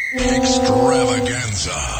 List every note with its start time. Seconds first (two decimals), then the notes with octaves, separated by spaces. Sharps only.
0.14 B3 C4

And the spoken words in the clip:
extravaganza.